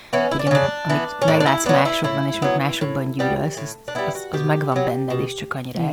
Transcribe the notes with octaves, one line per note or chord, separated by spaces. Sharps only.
E3 B3 C#4
E4
D4
C#4
C#3 D4
E3 B3
C#4
A2 D4
D4
E4
F#3 B3 D4
E4
A2 E4
F#3 B3
A2
G3 B3
A2
D4
G3 B3 E4
F#4
B2 G4
F#3 B3
B2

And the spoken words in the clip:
hogy amit, amit meglátsz másokban, és amit másokban gyűlölsz, az, az, az megvan benned, és csak annyira Igen.